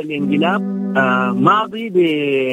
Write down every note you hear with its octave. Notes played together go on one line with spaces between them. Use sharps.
G3 B3